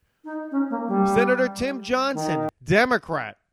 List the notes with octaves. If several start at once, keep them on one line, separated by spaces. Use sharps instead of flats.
D#4
C#4
A#3
G3
D#3